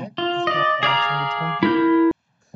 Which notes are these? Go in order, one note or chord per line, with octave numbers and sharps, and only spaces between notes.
F4
D5 D#5
G#4 D5 F5 A#5
E4 A#4 G6